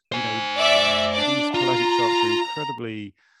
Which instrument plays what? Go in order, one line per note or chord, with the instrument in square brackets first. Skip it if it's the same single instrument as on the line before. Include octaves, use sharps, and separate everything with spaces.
[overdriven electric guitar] C5 G#5
[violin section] D5 E5
D4 D5
[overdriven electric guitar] F4 [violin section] A#5